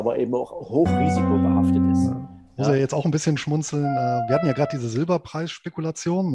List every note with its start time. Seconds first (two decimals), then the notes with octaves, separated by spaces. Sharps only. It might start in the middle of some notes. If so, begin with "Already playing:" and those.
0.86 F#2 B3 F#5
1.16 C4
3.84 F5
4.30 E5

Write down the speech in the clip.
aber eben auch hochrisikobehaftet ist. Ja. Muss ja. ja jetzt auch ein bisschen schmunzeln. Äh, wir hatten ja gerade diese Silberpreisspekulation.